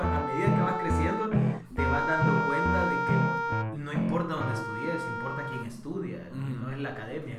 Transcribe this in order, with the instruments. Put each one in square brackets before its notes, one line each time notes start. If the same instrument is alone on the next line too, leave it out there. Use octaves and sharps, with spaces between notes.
[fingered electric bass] E2 [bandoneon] A4
[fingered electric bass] C3 E3 G#3
E2
C3 E3 G#3
[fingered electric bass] E2 [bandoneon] A#4
[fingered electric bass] C3 E3 G#3
E2
C3 E3 G#3
A2
F3 A3
[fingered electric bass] A2 [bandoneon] A#4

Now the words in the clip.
a medida que vas creciendo, te vas dando cuenta de que no importa dónde estudies, importa quién estudia, Ujú. no es la academia,